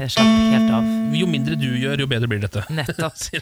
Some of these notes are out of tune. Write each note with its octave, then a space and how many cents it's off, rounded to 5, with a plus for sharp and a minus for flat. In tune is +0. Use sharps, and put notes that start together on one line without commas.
A3 +20